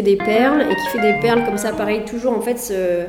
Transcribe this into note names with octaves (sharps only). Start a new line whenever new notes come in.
F4
B3
D#4
A#5
C#5
F5
D3
G5
G#3
D#4